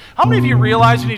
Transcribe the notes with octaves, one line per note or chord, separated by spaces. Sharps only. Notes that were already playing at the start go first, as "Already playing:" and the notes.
B2
B2
B2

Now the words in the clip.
How many of you realize when you